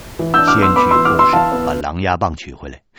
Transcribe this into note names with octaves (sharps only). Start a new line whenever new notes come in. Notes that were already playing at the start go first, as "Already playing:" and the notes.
E3
D4 E6 G6
D6 F6
B3
C6 E6
B3 B5 D6
E3 C6 E6
D6 F6
B3
C6 E6
E3 F5 A5
B3